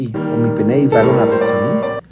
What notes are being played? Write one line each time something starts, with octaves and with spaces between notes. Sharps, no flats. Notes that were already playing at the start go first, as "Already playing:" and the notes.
D#3 G3 A#3
A4
A2 G3 A#3 A#4
C5
D5
C4 D5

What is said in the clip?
o mi penei varona